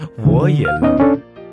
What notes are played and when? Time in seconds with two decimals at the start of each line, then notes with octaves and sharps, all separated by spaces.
0.25 D2 C#3 E3
0.42 D3
0.65 F5 F6
0.82 B3 C#4 D#4 D#5
1.00 C#4 D4 A4